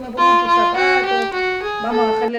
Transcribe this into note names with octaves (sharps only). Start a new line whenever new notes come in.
F4
F4
F#4
G4
F#4
G#4
A4